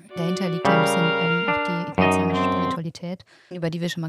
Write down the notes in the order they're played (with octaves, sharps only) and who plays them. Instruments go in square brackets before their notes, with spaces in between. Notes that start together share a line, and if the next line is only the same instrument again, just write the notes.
[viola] F#4 D5
[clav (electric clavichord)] C#3 G3 [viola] A#4 F5
[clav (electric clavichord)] D4
[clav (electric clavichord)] F#2 D#5 [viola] D#4
[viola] C4